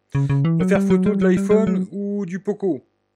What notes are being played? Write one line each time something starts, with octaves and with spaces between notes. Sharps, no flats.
C#3
C#3
E3
F#3
G3
F#3
G3
F#3
G3
G3
F#3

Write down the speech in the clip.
Tu préfères photo de l'iPhone ou du Poco?